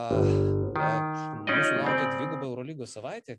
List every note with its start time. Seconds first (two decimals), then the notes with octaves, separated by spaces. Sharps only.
0.11 G1
0.76 D#3
1.47 C#4 D#4 F4 D5 D#5
1.84 C#3 C4 D5